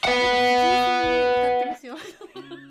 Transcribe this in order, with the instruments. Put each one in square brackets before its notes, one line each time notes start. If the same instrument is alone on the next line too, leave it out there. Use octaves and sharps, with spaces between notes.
[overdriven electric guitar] B4 F#5